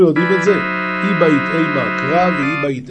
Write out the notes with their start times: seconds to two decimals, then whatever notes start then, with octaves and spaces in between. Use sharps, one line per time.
0.16 E4 F4 B4 D5 G#5 B5
0.46 F#3 D#4 C5 E5 B5 F6
2.43 D5 F5 A5 C6 D#6